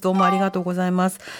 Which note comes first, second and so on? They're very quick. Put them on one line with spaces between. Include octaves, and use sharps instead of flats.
G5 D6 C5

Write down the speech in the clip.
どうもありがとうございます。